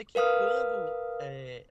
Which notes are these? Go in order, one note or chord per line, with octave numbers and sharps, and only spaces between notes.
A#4 B4 F5 D#6 F6